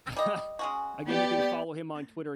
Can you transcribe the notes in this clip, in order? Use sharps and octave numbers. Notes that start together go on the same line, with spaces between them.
G3 D#5
G#3 C#4 F#4
B3 G4 D5